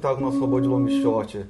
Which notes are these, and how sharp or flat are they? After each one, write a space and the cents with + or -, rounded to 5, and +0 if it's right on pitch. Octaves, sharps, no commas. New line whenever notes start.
C#4 -10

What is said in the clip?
tava com o nosso robô de long short,